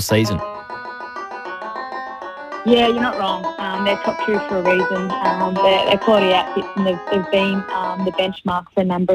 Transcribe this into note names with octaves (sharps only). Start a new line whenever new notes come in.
E4
G#3
G#3
B3
B3
B3
B3
G4
B3
F#3
A3
C4
C4
A3
F#3
D4
G4
D5
G4
D4
D5
E4
E4
E3
B3
E4
E4
B4
D4
D4
B4
B4
G4
C4
E4
E4
G3
G3
E4
C4
D#4
C4
F#3
F#3
C4
G#4
D#4
D#4
B3
G#4
B4
E4
E4
E3